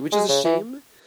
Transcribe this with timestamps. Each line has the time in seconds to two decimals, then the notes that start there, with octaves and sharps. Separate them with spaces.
0.12 G#3
0.29 C#3
0.45 E3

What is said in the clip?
which is a shame,